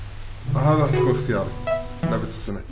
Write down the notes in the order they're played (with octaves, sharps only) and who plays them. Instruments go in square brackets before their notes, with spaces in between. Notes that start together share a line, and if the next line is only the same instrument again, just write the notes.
[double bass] B2 D3
[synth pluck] F#4 G#4 B4
[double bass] B3
[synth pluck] E5
E3